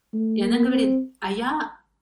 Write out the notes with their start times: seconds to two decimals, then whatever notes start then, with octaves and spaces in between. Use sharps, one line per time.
0.14 A3
0.42 A#3
0.69 C4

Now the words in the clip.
И она говорит, а я